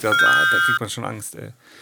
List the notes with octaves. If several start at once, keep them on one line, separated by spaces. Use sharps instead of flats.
F6
G6
D#6